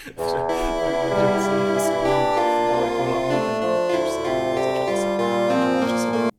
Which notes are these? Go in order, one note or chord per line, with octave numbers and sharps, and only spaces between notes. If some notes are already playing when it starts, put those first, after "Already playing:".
E2
E3 E4
E2
G3
G2
E3
D4 G4
A#3 F4
C2
C3
A3 D4
F3 D4
F4
D2 E4
C3 F4
D2 G4
G3 F4
A#2 F4
F3 C4
A#2 A#3
A3 A#3